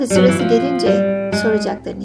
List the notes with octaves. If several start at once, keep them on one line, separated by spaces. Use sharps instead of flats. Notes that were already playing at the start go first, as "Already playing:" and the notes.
G3
F#3
E3
F3
G3
G#3